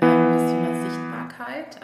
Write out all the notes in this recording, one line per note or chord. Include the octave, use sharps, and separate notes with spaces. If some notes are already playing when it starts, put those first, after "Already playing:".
E3 B3